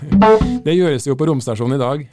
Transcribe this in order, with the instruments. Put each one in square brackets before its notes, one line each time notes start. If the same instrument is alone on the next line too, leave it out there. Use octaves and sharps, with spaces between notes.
[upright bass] G3
[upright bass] A3 [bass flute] A4
[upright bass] B3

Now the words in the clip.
det gjøres jo på romstasjonen i dag.